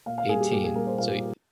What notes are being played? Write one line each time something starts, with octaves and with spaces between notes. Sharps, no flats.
A#2 F5
F5
G3 A#3 G#4
G4
A#2 G4
G#4
G3 A#3 A#4
C5
A#2 F5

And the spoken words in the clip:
18 so